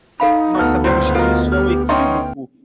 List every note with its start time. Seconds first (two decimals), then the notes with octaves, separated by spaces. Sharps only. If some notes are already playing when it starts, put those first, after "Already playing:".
0.20 D#4 A4 F5 B5
0.55 D2 B3 F#4 A4 C#6 F6
0.84 G1 C#2 E4 C5
1.15 F4 F#4 A4 A#4 D#5
1.52 G4 F6
1.89 C#4 D#4 E5 G5 C6